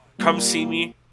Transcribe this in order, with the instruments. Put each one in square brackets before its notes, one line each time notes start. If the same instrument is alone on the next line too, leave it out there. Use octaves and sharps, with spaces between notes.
[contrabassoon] A#2 [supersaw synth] G3 A#3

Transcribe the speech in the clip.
"Come see me